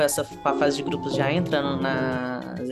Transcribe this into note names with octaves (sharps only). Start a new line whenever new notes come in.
G#5
C#4 F4 G4 G#4
F2 A5
C2 D3 C#5
F1 F#2
F1 D3 D#3 D4 G4 F#6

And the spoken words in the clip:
essa, com a fase de grupos já entrando na,